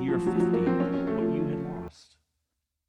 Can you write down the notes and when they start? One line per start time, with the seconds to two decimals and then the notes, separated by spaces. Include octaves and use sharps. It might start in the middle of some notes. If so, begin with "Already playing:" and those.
Already playing: F#3
0.08 F3
0.27 F#3
0.36 F3
0.40 F#3
0.53 A#3
0.67 C4
0.80 C#4
0.93 C#4
1.07 A3
1.20 F3